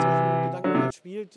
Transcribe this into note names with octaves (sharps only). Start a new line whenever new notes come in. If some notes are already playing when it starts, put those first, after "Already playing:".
Already playing: C3 E3
D3 F#3
C3